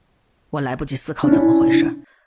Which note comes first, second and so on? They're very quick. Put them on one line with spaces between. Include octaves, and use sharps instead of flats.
D4 C#4 E4